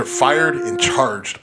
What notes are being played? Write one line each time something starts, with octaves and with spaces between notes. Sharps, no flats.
F4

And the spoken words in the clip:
are fired and charged